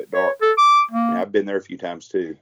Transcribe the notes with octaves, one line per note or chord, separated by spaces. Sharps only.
C#5
A4
D6
A#3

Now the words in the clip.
at dark. I mean, I've been there a few times too.